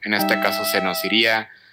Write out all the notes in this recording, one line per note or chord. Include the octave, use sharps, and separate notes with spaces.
G3 D#4 E5 G5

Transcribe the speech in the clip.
En este caso se nos iría